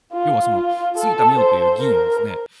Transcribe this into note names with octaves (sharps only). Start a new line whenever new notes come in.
F4
F4
A4
C5
A#4